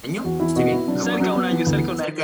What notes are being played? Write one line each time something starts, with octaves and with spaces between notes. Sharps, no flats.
E2 F#4
E2 E4
B2 F#4
B2 E4
F#3 D4
F#3 D4
F#3 C#4
F#3 B3
E3
D2